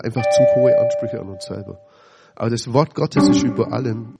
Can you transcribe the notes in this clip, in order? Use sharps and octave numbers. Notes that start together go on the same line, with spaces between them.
D5 G5
G3 C#4 D4